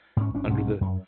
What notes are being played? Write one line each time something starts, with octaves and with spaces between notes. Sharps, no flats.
G#2 C#4
G1 C#4 D4
B1 G#2 C3 C#4
F#2